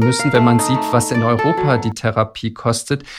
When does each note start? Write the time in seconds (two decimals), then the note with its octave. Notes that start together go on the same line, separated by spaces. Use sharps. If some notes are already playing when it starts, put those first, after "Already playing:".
0.02 A#4
0.19 F5
0.35 A3
0.59 D#4
0.75 A3
1.14 D5
1.39 A4
1.57 F#3